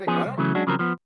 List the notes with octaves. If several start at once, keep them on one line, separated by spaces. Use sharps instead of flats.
F3 B3 C#4 G#4
C2
C#3 E3 F#3 A3
F#3 G#3 C#4 D4 F#4
C#3 F3 F#3 C4 A#4
F3 B3